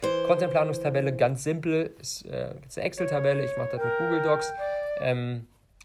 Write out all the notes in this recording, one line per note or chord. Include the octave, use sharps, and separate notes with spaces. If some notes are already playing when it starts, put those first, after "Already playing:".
E3 C5
C#5
A#4 G5
D5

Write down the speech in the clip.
Content-Planungstabelle, ganz simpel, ist äh, eine Excel-Tabelle, ich mache das mit Google Docs. Ähm,